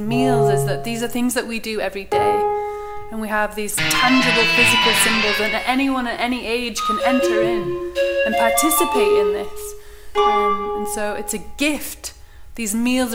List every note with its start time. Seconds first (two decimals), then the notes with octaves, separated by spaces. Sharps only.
0.05 C#3
2.12 G#4
3.79 D#3
3.95 C6
4.09 E5
4.22 E3
4.34 E4
4.57 A2
4.70 B5
4.83 F2
4.96 G3
5.10 C5
5.24 C#5
6.77 D#6
6.99 C#5
7.22 F4
7.96 C#5
8.32 F5
8.55 D6
8.77 A5
8.93 G#4
10.15 G#4 D6